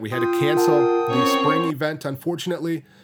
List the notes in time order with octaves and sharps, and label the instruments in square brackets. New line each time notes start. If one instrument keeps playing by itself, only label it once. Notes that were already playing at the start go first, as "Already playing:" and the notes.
[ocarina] F4 [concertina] G5 D#6 [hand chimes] C6
[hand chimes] A#4 F#5 A5
[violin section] C4 C#5 [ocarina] C#4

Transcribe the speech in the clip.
We had to cancel the spring event, unfortunately,